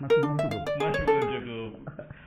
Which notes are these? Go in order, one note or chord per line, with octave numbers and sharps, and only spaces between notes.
A#4
D4
E5
F5
D5
G#4
C#5
A4
G#4